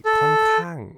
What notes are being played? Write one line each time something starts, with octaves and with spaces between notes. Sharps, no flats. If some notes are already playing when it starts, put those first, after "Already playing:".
A4